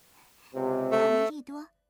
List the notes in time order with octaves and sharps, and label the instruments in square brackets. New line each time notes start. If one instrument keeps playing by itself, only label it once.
[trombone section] C#2 C3
[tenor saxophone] A3